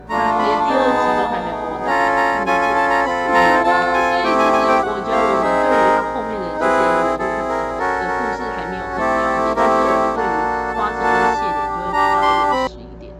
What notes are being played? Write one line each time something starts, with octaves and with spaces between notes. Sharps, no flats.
A3 D4 F4 A#5
B5
B3 D#4 G#4 A5
B3 D#4 G#4
C#4 F4 A4 A#5
A#5
C#4 F4 A4 G#5
G#5
A5
A#5
C4 F4 A4 B5
A#5
C4 F4 A4 A5
G#5
A3 C4 E4 G4 G5
G#5
G#5
G5
A3 C4 E4 G4 F#5
F5
C4 D#4 G#4 E5
A#4
C4 D#4 G#4
C4 E4 G#4 B4
C4 E4 G#4 A4
A#4
C#4 F#4 A4 A#4
A#4
C#4 F#4 A4
A3 C4 E4 G4 A4
A3 C4 E4 G4 A#4
C#5
A#3 D4 F#4 A4
A#3 D4 F#4 A4 A5
A5
D4 G4
D4 G4 A#5
C6
C4 B5